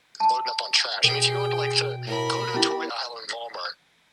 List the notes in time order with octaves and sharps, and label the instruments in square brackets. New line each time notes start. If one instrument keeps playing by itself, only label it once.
[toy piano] A5
[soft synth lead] B2 [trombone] G#4 [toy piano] A4 [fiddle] G5
[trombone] A2 [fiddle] A#4 B5
[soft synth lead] B3 [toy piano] E4 A#5 [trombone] G4